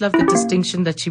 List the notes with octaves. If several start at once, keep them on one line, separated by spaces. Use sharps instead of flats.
E4
C#4
G4
A#3